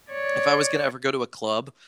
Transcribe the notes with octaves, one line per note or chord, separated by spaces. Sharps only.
C#5 D5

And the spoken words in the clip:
if I was gonna ever go to a club